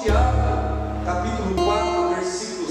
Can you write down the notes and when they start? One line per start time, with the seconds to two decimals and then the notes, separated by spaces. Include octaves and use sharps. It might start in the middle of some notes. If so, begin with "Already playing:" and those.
0.08 C#2 G#2
1.57 F4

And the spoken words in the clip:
Tiago, capítulo 4, versículo